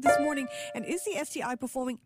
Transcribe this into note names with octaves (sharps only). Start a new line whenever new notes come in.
D5 F5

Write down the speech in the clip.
this morning? And is the STI performing